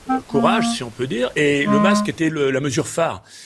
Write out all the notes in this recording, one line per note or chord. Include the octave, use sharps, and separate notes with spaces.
C4
A#3
G#3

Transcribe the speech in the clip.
courage, si on peut dire, et le masque était la mesure phare.